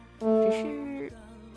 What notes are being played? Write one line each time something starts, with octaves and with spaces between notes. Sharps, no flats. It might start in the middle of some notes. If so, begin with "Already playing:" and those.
A3